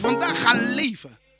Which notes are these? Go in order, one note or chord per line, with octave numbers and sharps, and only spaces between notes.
C#3 A#4
E3
C#2